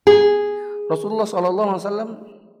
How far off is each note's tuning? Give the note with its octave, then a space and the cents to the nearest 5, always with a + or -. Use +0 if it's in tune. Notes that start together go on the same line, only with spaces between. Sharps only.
G#4 -5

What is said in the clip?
Rasulullah SAW